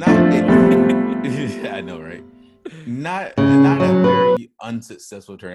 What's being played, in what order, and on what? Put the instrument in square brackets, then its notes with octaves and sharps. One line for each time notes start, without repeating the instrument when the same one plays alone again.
[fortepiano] F3 A3 D4
C3 F3 G3 A3 B3
[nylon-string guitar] C#3
F#3
B4